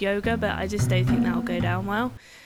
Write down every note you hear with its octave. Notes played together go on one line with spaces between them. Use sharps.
E2
B2
A#3 B3
A2